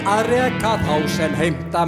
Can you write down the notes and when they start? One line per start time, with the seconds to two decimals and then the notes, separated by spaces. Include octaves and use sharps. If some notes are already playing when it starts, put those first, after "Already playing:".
Already playing: D3 D#3 F#3 A#3 D#4 F#4
0.37 D3 E3 F#3 A#3 D#4 F#4
0.85 F#2 D#3 F3 G3 B3 D#4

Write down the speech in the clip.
að reka þá sem heimta